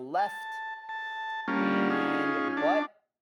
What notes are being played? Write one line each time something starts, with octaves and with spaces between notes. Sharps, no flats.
A5
A5
G3 A#3 C#4 F4
C#4 D#4 F4 G#4
D4 A5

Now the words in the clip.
left, and but